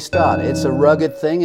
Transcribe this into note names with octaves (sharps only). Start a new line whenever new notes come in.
F#2 C3 E3 D#4 C#5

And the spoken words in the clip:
start. It's a rugged thing